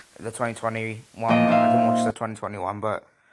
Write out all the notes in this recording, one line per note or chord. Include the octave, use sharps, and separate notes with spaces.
E2 A#2 F3 D#5 D6
D#4 F4 C5 E5 F5